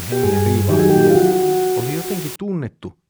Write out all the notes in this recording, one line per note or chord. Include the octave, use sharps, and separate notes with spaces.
G4
G2 G#4
D#3 F#3 G4
G#4
G4
F4
F#4